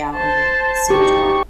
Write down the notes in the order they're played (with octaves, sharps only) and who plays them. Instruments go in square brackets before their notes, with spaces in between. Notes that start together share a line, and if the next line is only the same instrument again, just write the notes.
[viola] C5 A5
[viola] D#4 C#6 [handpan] G4